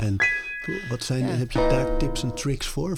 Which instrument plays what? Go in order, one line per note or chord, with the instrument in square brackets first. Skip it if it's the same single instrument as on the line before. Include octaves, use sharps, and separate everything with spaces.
[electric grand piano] G#6 B6 D#7
[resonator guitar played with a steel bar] A#2 D#4 [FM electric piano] E4 B4